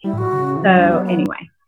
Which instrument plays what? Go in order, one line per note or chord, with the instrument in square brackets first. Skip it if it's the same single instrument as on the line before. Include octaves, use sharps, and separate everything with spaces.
[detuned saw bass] G3 [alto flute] E4
[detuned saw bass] A2 [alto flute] F#4
[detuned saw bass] C#3
E3
[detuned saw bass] F#3 [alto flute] F#4
[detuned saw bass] G3 [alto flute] D4
[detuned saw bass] F#3 [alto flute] B3
[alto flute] B3